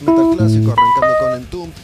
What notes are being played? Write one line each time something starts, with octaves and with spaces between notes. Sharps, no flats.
E4
A2
B5
D#5